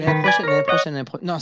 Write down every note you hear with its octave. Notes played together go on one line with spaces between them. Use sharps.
D#3 B4
B4 D5 G#5
A#4 C#5
C#5 D#5 F#5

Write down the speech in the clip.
L'année prochaine, l'année prochaine, l'année pro- Non, Ok.